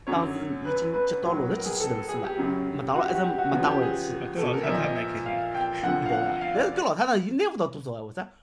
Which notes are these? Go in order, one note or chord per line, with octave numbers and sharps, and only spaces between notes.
F#2 D3 F#3 C#5
B4
B4
A2 F#3
A#4
G#4
A4
A4
G#4
G4
F#2 C#3 F#3
F#4
G4
F#4
G4
F#4
E2 C#3 F3 F#4
G4
G#4
A4
A#4
E5
A#2 F3 D#5
D#5
E5
F5
G5
F2 D3 F3 F#5
F5
F#5
F5
D5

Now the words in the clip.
当时已经接到六十几起投诉了。麦当劳一直没当回去，跟老太太蛮开心对个，但是跟老太太伊拿勿到多少个，为啥？